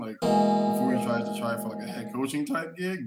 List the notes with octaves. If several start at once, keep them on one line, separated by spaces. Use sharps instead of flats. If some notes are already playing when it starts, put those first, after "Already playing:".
B2 E3 G#3 A#3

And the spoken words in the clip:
Like, before he tries to try for like a head coaching type gig.